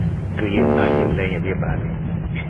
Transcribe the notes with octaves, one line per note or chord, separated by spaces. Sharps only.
D2 A#3